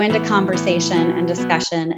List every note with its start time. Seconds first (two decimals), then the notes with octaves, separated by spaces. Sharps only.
0.10 A2 E3 B3
0.53 A2 E3 B3
0.95 B2 F#3 B3
1.38 B2 F#3 B3